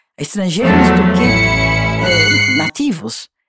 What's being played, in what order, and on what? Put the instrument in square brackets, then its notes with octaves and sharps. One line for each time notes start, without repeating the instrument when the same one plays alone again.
[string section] E2 F3 F#3 A3
A1 C#4 E4 C#7
G#2 F#6 C7 C#7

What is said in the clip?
estrangeiros do que eh, nativos.